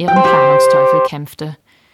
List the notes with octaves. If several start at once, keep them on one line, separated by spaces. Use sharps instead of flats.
G5
C5
G4